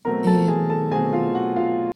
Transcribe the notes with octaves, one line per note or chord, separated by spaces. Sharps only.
B2 F#3 A3 C4 A#4 A#5
A4 A5
G#4 G#5
A4 A5
B2 F#3 A3 C4 G#4 G#5
F4 F5
F#4 F#5
F4 F5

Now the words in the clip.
Em,